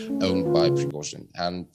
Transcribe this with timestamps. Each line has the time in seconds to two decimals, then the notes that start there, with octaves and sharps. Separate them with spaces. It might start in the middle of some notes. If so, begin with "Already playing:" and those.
Already playing: A3
0.10 C#4
0.29 B4
0.46 F4
0.64 C#3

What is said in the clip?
owned by Prigozhin, and.